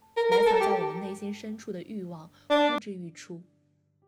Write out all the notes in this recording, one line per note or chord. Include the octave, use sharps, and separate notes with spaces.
A#4
A#4
A4
G4
D4